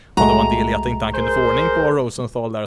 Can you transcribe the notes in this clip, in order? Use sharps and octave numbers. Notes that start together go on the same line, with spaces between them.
C2 G#3 A3 F#4 A#5
G#4 A#4 C5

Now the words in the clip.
om det var en del i att inte han kunde få ordning på Rosenthal där